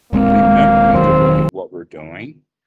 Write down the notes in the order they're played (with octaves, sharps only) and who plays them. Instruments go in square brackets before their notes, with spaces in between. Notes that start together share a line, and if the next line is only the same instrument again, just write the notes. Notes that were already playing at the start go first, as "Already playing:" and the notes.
[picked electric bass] D#1 G#3 C4 [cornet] A#3
[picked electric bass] E1 D#3 F#3 [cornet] C4